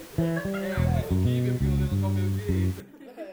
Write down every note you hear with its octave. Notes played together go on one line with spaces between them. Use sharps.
E3
G3
E1
F#2
B2
C#2
G2
F#2